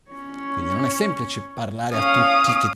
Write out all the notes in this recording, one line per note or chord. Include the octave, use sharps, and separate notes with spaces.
C#4 C#5
C#4 C#5 F5 D#6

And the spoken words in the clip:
Quindi non è semplice parlare a tutti che